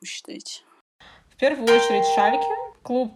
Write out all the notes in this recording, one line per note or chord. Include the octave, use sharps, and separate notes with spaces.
A#4 G5 C6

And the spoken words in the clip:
вы считаете? В первую очередь Шальке, клуб,